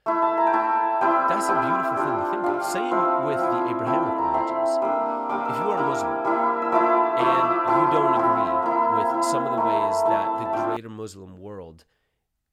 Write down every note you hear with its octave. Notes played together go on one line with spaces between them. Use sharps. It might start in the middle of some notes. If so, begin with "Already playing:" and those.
A3 E4
A5
A#5
G5
A3 E4 A5
G3 C4 E4 G5
G3 C4 E4 G5
G3 D4 F4
G3 D4 F4 F5
F3 C4 E4 F5
F3 C4 E4
A3 C4 E4 G5
A5
A#5
A3 C4 E4 C6
G3 A#3 D4 E6
G3 A#3 D4 D6
E6
D6
G3 A#3 E4
G3 A#3 E4
E6
F3 A3 E4 D6
F3 A3 E4 D6
E6
D6
F3 C4 E4 C6
F3 C4 E4
A#3 E4
A#3 E4
A3 E4 A#5
A3 E4 A5
A5
A3 D4 F4 G5